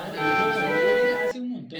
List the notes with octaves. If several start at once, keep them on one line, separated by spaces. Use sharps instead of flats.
A4 G5
B4